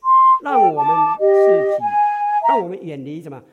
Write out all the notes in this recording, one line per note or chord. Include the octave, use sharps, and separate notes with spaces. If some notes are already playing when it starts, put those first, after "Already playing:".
C6
A4 G5
A5 D6
G4 D#5
G#5
E5 A#5